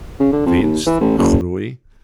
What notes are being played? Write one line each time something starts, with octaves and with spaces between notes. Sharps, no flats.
C#3
D3
F2
D#2
E3
A1
F#1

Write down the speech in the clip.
winst, groei,